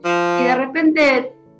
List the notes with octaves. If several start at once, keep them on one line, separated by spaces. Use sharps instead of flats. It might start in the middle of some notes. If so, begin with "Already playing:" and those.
F3